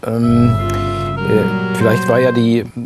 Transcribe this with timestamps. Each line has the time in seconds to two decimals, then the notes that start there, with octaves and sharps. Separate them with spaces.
0.24 G1 C#3 E5
0.58 F4
1.17 A#2 F#3 G3 A#4
1.81 A#2 C5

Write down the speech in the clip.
Ähm, äh, vielleicht war ja die,